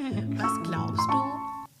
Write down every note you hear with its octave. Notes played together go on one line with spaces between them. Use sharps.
A2
C#4
A3 C#6 E6
E3
A2
A2
C6
C#4 A5 C#6